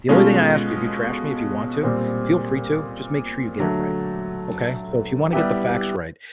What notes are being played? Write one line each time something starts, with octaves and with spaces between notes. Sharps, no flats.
B2 G#3 C#4 F4 A4
A#2 G3 C4
D3 F#3 A3
G3 B3 E4 G4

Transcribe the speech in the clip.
The only thing I ask you, if you trash me, if you want to, feel free to. Just make sure you get it right. Okay. So if you want to get the facts right,